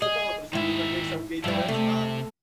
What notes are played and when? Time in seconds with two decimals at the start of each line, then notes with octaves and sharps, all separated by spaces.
0.02 G#4 D#5
0.53 G#2 D#3 E4 E5
1.44 G2 F3 G3 E4
1.68 C3 A3